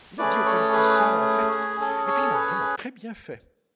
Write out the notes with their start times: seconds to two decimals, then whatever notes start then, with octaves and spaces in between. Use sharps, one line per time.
0.18 A3 C#4 G#4 B4 D5
0.45 A4 C#5
0.72 G#4 B4
0.99 G#4
1.80 C#4 G#4 A4
2.07 A4 C#5
2.33 G#4 B4